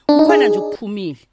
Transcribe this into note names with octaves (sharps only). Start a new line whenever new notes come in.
D4
D#4
G#4